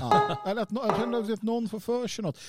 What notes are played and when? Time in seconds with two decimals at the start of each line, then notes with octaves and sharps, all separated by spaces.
0.11 G#4
0.89 G3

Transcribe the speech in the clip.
Ja. Eller att, nå- att någon får för sig något.